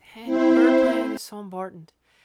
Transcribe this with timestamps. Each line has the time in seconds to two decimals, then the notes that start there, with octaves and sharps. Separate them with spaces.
0.24 C4 E4 C5